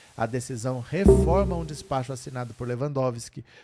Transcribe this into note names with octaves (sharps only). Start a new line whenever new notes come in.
C2 C3